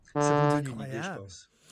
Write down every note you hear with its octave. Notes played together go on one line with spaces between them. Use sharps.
D3